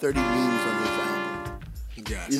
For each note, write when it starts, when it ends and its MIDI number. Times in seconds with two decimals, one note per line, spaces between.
0.16 1.55 49
0.16 1.55 55
0.16 1.55 62
0.16 1.55 65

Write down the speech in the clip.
30 memes on his album. You